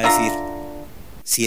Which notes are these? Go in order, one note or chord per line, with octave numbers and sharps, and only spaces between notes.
D3 F4 E5 A#5